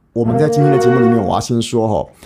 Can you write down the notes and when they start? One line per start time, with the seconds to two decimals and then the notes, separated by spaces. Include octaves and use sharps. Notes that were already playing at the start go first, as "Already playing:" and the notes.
0.25 A#3
0.59 F#4